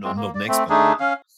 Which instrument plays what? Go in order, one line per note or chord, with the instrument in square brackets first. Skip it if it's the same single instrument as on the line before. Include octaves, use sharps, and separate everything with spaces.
[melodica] G#3 C4 F4
A#3
D5
A3 C4
A3 D4 D#4 G#4
C#4 F5